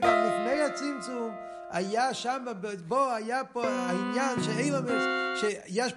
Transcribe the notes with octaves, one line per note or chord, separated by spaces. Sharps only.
F4 D#5 E5
B3 C5
D#3 F#3
C4 F#4 F5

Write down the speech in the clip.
גם לפני הצמצום, היה שם, בו היה פה העניין שאילומס, שיש